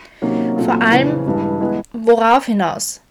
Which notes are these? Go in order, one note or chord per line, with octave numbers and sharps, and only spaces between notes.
C3 D#3 F#3 A#3 C#4
A#2 F#3 A3 C4 F4
F2 C#3 E3
G2 E3 G#3
E3 G#3 B3